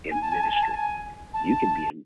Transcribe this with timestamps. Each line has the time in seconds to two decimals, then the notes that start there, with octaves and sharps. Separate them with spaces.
0.11 G#5
0.22 A5
0.32 G#5
0.43 A5
0.52 G#5
0.63 A5
0.74 G#5
1.34 A5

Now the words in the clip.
in ministry. You can be in